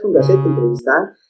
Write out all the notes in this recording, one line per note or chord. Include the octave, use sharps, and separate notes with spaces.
C#3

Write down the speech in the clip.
con Gasset que entrevistaban,